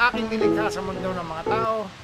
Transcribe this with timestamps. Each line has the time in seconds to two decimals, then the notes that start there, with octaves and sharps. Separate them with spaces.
0.14 A3
0.40 A2 E3 G#4
0.94 B2 F#3
1.46 B2 F#3 A4